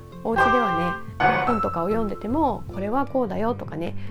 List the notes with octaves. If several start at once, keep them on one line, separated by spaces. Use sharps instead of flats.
G4 C5 D6
G1 D2 F#5
E6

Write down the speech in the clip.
お家ではねまあ、本とかを読んでてもこれはこうだよとかね